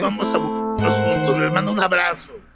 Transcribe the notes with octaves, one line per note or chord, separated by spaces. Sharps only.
A3 C4 E4
G#2 A#4 C5 F#5
D#3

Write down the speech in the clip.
vamos a aburrirnos juntos. Les mando un abrazo.